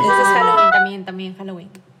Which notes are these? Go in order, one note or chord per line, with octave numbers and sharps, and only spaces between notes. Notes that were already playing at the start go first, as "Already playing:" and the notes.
Already playing: B5
G4
G4
A4
E5
F#5